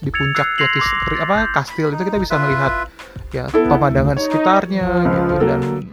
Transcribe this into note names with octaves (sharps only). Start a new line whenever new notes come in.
E6 G#6 A6 C#7 F7
E6 F#6 C7
C6 G#6 A#6 C7 F7 F#7
C6 D6 A#6
A6
G6
B5
D#4
F4 B4 E5
B3 E4 A4
D2
D#4 C#5
F3
C#2
F#3 A#3 A4